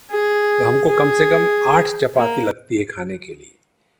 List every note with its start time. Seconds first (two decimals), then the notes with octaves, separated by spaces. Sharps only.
0.11 G#4
0.88 G#4
2.16 A#3